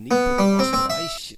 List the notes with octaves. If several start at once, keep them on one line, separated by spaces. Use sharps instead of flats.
B3
G3
C4
C4
E5